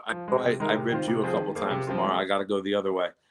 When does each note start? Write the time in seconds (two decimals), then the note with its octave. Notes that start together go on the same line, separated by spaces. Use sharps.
0.12 F3
0.28 G#3 C4
0.44 C3
0.60 D#3 G#3 D#4 A#4
0.76 C3
0.91 D#3 C4 F4 C5
1.08 C3
1.23 F3 C4 G#4 C5
1.39 D#3
1.55 A#3 G#4 C5
1.71 C3
1.87 F3 C4 F4
2.03 G#3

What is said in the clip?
I know. I, I ribbed you a couple times, Lamar. I got to go the other way.